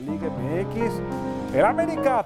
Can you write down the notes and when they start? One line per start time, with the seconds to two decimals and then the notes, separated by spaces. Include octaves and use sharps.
0.08 G2
0.22 C4
0.37 C3
0.52 G#3
0.65 G#3
0.80 F3 A#4
0.94 F3
1.10 C4
1.24 C4
1.39 G#2
1.53 D#3
1.68 G#2
1.82 D#3
1.97 D#3 C#5